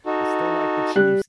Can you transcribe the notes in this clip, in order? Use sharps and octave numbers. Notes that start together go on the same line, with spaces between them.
D#4 F#4 A4
G3 F#6